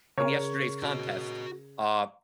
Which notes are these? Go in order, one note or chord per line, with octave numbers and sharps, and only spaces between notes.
C#3 A#4 C#5
F#4 D#5